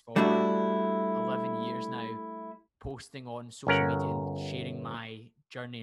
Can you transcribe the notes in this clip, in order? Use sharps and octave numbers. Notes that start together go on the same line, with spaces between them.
G3 A3 D4 E4 F#4
G1 C#4 A#4 F#5